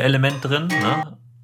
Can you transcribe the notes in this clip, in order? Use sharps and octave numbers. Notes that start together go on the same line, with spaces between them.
D#6
A#3 D#4 G4 C#6
C6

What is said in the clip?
Element drin, ne?